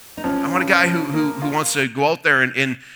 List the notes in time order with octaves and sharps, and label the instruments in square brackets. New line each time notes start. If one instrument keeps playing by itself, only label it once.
[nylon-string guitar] D#4
[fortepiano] F3 [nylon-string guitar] C#4
[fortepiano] G2
F3
A#3
F4